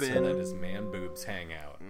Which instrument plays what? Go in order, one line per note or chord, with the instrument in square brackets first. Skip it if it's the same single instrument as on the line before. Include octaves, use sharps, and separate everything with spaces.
[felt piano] F#3 C5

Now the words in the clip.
so that his man boobs hang out.